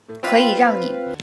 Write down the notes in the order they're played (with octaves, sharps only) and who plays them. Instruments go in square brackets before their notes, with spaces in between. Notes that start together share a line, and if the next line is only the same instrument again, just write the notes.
[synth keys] C4 F4 B4 F5